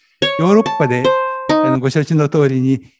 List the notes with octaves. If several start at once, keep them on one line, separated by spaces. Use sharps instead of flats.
C#5
A5
C5
D#4